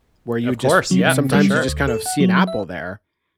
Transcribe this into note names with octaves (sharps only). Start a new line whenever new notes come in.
F#3
C3
G3
C5
D2
A4
F#5
F#3
E5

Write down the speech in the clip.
where you Of just course, you- yeah, sometimes sure. you just kind of see an apple there,